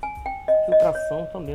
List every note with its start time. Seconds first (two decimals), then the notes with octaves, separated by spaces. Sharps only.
0.03 G#5
0.26 G5
0.48 D#5
0.72 D#5
0.95 C#5